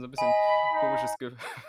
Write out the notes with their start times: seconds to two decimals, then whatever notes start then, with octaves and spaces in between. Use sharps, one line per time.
0.18 D#5 G#5 B5
0.73 D#4